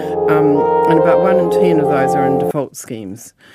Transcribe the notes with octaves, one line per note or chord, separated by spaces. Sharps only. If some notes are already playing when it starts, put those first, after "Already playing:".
Already playing: F2 D#3
G#4
A#4
C5
F2 D3 F3 G#4
G4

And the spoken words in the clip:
Um, and about one in ten of those are in default schemes,